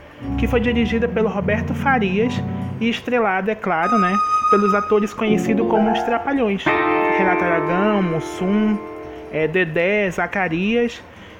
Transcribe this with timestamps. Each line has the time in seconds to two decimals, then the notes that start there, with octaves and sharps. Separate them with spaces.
0.18 C2 G2 B2 B3 C#4
0.62 D#2 A2 D#3 F#3 B3
1.00 F3 F#3
1.38 F2 A#2 D3 F#3 G3 A#3
1.81 F3
2.18 G2 C3 F#3 G3 A3 B3
3.83 D#6
5.27 C3 F3 A3 C#4 F4 F#4
5.46 B3 C#4 F4
5.60 A3 F4 A#4
5.73 A#4 E5 G5 G#5 F#6
5.86 F5 F#5 G#5 A5
6.66 D#4 F4 G4 A4 D#5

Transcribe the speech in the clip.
que foi dirigida pelo Roberto Farias e estrelada, é claro, né, pelos atores conhecidos como Os Trapalhões, Renato Aragão, Mussum, é, Dedé, Zacarias,